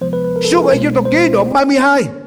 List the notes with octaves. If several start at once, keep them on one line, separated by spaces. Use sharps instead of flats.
D2 C3 F3 G#3 B3 C5
B4
B4
A#4
A4
G#4
A#4
C2 B2 G#3 B3
C5